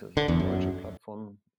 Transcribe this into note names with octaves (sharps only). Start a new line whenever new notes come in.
D3
E2
F#2